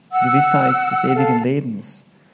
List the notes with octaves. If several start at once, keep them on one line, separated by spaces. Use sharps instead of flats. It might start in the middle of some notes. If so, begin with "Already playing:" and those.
F#5 E6
A4 F5